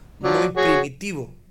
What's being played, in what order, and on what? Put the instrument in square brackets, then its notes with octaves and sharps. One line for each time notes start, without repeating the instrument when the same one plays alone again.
[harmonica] F3 F#3 D5
F#4 G#4 C#5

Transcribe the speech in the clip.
muy primitivo,